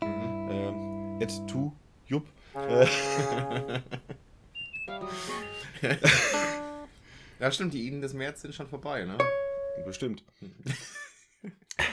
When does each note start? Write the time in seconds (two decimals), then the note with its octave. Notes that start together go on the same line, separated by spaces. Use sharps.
0.02 G2 E4
2.56 C#3 G#4
4.55 F7
4.73 E7
4.88 G3 C#5 E5 F5
5.01 F#3 D#6
5.28 G#4 D#5 G5 C#6
5.42 F7
6.34 D4
9.20 C#5